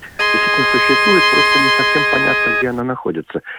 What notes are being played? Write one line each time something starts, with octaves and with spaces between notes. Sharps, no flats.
G#4 D#5 C6